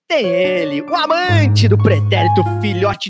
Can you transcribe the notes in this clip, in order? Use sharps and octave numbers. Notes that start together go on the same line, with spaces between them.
C#5
D4
D6
G#2
C#6
G#5
F4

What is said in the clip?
tem ele, o amante do pretérito filhote